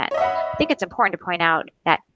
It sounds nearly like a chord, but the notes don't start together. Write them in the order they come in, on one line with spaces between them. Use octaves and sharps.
C#5 D#5 E5 F#5 B5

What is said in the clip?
I think it's important to point out that